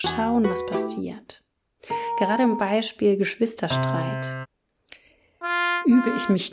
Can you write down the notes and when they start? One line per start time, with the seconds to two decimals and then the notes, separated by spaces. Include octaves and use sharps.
0.04 E2 F#4 G#5
0.44 F#4 B4
0.72 A3 E4 G4
1.90 A#4
3.70 C3
5.43 F4
5.92 F4